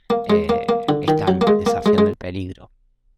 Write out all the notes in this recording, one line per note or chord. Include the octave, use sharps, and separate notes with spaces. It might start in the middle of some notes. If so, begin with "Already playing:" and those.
A#3
G#3
A#3
A#3
D3
D#3
F#3
A#3
G#3
A#3
G#3
G#3